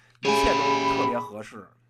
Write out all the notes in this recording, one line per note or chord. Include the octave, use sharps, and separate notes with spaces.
C#4 G4 G#4 C#5 G#5 B5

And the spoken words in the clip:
一切都特别合适。